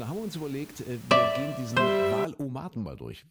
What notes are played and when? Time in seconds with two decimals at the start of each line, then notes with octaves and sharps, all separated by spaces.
1.11 D5 E5
1.76 G3 C5 E5